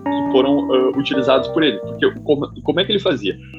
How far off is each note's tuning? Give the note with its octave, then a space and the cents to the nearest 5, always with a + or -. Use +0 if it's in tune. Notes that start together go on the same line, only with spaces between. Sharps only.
C#4 +45 A#5 +0
A#4 +0 D5 +0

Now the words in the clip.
que foram uh, utilizados por ele. Porque como, como é que ele fazia?